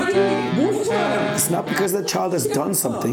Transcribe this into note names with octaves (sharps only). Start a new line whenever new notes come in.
B2 G3
C3 G#3
D3
C3
C3
D3
D3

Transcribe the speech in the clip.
아들이 뭘 해서가 아니야. It's not because that child has done something.